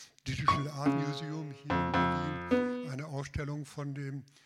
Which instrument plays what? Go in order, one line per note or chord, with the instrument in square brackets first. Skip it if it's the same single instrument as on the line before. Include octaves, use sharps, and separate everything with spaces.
[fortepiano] C#6
C#3
F2
F2
B3